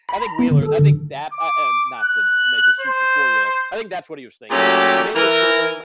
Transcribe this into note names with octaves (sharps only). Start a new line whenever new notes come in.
B5
A#5
B3
D3
A4
D3
D6
F#6
C5
A#2 F#3 A3 C#4 G4
E3 A#4